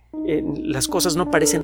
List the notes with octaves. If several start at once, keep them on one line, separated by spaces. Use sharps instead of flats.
D#4
D4
D4
A4
A#4